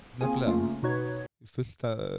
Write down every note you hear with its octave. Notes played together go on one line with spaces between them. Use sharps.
A#3 C4 F4 G#4 G#5
C#3 A3 A#3 C#4 F4
B2 D#4 F#4 B4 C#5 G#6